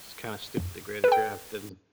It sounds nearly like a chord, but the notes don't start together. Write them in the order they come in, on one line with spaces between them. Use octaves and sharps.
B4 A4 G5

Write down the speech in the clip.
it's kind of stupid to grade a draft and